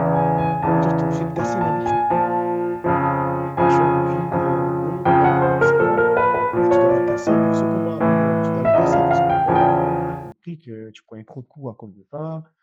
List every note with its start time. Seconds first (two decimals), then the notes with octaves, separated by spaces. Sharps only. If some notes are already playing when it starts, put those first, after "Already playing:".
Already playing: E2 C#3 E3
0.14 G#5
0.38 G#5
0.62 E2 C#3 E3 A5
1.36 A#2 F3 G#5
1.61 A5
1.86 G#5
2.10 A#2 F3 A5
2.84 F2 C#3 F3
3.57 F2 C#3 F3 G#5
4.32 F2 C#3 F3
5.05 F2 C#3 F3 G5
5.24 F#5
5.42 C5
5.61 A#4
5.79 A#2 F3 A4
5.98 A#4
6.17 B4
6.34 B4
6.53 A#2 F3
6.71 C#5
6.89 D5
7.08 D5
7.27 A2 E3 D#5
8.00 A2 E3
8.65 E5
8.74 E2 C#3 F3 D#5
8.93 F5
9.11 F5
9.30 G5
9.47 E2 C#3 F3 G#5
9.55 G5
9.62 G#5